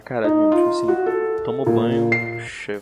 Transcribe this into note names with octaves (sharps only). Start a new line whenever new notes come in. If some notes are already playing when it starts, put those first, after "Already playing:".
D#4
F4
F#4
A4
A#2
C7